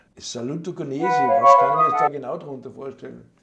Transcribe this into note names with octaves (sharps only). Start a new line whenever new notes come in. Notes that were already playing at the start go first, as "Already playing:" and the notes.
B4 F#5
C#5 F5
C#5 F5 B5 C#6
B4 F5
E5 D#6
A4 F#5